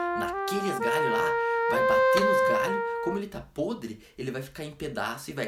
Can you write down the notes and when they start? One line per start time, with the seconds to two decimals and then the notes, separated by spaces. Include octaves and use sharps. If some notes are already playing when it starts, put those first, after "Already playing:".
Already playing: F4
0.33 G4
0.81 A#4
1.74 C5
2.20 C5
2.67 A#4